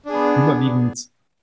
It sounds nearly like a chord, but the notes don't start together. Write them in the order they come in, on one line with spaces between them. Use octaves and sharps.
D4 G#4 B3